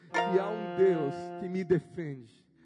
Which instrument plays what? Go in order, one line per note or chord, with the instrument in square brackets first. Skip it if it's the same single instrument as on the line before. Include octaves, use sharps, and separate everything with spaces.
[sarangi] F3 [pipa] F4 A#4 F5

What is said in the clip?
que há um Deus que me defende.